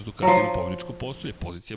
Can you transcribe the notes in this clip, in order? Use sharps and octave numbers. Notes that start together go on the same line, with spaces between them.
F3 F#3